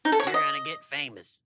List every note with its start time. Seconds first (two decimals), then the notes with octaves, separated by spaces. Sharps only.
0.05 D#4
0.12 A4
0.20 C#5
0.27 F#4
0.34 D#5